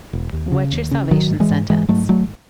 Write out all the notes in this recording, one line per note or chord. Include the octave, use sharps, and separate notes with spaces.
E1
D#2
C#3
D#2
C#3
G#1 D#3 F#3
G#2
E3 G#3
G#2
G#2 E3 G#3
G#2 F#3 A3
G#1 F#3 A3